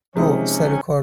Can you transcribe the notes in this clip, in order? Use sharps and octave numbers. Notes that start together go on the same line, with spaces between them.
C3 F3 G#3 C#4 D#4